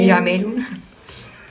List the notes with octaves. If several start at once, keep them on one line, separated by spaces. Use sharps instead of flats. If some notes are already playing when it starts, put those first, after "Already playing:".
Already playing: A#3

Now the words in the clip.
Die daar meedoen.